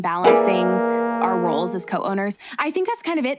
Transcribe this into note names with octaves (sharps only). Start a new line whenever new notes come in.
E3 G3 A#3 G#4 A#4 G#5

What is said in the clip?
Balancing our roles as co-owners. I think that's kind of it.